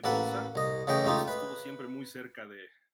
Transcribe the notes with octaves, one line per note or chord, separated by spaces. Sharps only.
A1 A#3 A4 B4 F#5
C2 D#5
C#3 E3 A3 D#5 G5
C#2 A3 D#4 F4 G4
B4